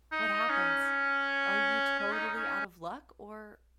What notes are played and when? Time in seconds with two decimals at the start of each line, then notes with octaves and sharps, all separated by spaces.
0.12 D#4
0.50 C#4
1.99 C#4
2.12 D#4
2.37 C#4